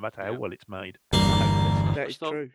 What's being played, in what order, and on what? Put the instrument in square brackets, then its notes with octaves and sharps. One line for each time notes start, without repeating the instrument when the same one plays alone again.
[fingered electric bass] G1 E2 D3 [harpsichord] G3 A#3